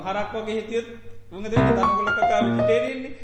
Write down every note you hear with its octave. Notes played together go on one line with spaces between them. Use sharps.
C2
A#3
C#6
F6
F5
A#2
D#5